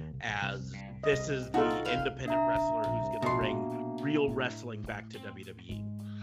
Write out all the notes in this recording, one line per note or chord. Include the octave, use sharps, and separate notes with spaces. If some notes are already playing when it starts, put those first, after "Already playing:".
D#5
D#4 F4 F#4 A4
B4 F5 G5
D4 E5 A#5
B2 C6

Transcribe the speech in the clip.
as this is the independent wrestler who's going to bring real wrestling back to WWE.